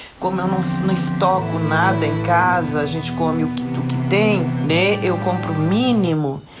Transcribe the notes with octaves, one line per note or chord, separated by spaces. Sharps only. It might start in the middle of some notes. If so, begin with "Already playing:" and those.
E2 D3 F3 C4 G4
A2 E3 A3 E4
E2 B2 B3
C3 E3 B3
A2 G3 D4 G4
B2 B3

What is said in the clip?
como eu não, não estoco nada em casa, a gente come o que, o que tem, né? Eu compro mínimo.